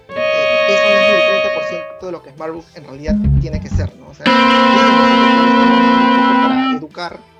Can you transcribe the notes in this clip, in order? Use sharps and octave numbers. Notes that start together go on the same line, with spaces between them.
C#5 D#5
G#3
C#2
D#3
F#2
F#2 D#3
A#3 C4 B4